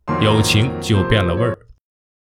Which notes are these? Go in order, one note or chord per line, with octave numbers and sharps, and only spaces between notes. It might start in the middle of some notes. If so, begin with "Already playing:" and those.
F2 D#3 F#3 A#3 C6
A#5
C3 F3 A#3 C5
C#5